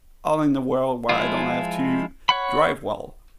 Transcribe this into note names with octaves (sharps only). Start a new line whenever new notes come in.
F3 G#3 E4 F4
C#5 F#5 B5